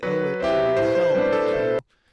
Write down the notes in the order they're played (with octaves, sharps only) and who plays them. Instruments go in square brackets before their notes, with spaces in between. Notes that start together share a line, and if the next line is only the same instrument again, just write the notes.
[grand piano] F#3 [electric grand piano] B4
[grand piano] C4 E4 G4 [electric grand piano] C5
[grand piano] A2 [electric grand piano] C5
[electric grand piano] C5
[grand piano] G3 D4 [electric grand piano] B4
[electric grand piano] A4
[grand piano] A3